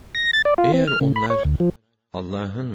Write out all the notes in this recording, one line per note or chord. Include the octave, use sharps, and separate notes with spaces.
A#6
A6
D5
F4
C4
F6
C#3
B5
C#5
D2
F3